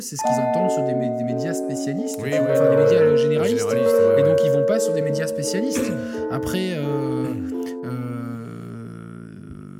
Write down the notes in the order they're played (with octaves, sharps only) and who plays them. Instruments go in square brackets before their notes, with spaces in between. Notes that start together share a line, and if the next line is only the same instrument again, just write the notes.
[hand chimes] A5
A#3 D#5 F#5
C#4 F#4 A4
A#3
C#4 F#4 A4
C#4
A4
C#4 C5 D#5
A#4 C#5
A4 C5
A#4
C5
A#3 A#4
F4 A4
A#3 C#5
C5
A#4
C5
F4 A4 A#4 C#5
A3
D#4 A4
A3
D#4 A4
A#3 C5
D#4 A4
A#3
D#4 A4
C4
F4 A4
C4